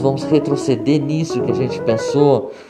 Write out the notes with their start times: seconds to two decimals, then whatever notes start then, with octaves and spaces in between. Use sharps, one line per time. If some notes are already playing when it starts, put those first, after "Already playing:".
Already playing: F#2 D#3
0.22 C#4
0.32 D#4
0.41 E4
0.51 F#4
0.61 E4
0.70 D#4
0.79 E4
1.01 D#4
1.10 C#4
1.20 E4
1.30 F#4
1.39 F#2 C#3 E3 G#4
1.50 F#4
1.59 G#4
1.69 A#4
1.79 B4
1.88 C#5
1.98 B4
2.08 A#4
2.18 G#4